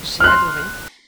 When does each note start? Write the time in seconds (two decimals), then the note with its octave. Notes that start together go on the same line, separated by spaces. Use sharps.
0.20 F6
0.24 F#6
0.28 C6